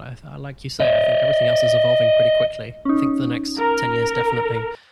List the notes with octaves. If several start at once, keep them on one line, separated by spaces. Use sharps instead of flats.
D#5 E5
C#4 D#4
A#4